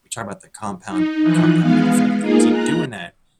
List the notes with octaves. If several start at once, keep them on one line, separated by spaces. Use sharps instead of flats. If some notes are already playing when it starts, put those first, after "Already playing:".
D#4
E3 F3 D#4 F#6
G#3 B3 F5
A#3 D#4 F4 G#4
A#5 F#6